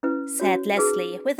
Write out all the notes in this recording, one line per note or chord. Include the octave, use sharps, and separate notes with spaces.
C#4 E4 B4
C#4 F#4 C#5
D#4 G#4 B4